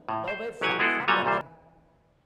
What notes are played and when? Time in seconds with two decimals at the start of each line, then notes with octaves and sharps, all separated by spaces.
0.09 A2
0.28 C5
0.61 A1 F#3 G4 F#5 G#5
0.79 G#3 B3 E4 F#4 G#4 A4
1.08 A#2 F#3 G3 A4 G#5 A#5
1.25 C2 A#2 G3 C5